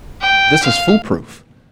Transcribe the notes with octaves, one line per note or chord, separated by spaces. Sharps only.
G5
F5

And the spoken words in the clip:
this is foolproof.